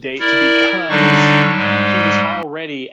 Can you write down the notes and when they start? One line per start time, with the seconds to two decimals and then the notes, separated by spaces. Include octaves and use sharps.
0.20 E4 A#4 D5
0.89 D3 F#3 G3 D4 D#4 C#6
1.56 G#2 G3 G#3